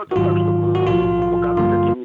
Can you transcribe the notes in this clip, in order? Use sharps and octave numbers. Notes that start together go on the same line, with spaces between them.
F#4
A1 G#2 D#3 F#3 F4
F#4
B1 A2 F3 F4
F4
G2 D3 G3 A#3 F4